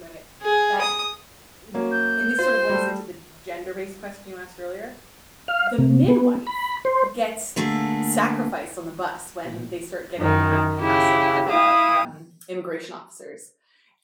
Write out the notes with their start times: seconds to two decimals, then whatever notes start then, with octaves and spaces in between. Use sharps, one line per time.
0.42 G#4
0.81 D#6
1.74 F#3 A#3 C#4
1.91 G6
2.39 F4 C5
2.69 G3 A3
5.48 F5
5.78 C3
6.08 B3
6.47 B5
6.85 C5
7.56 A#2 D3 A3 A#3 G#4
10.17 F#2 D#3
10.79 C#3 E4 G4
11.49 E4 F5 D#6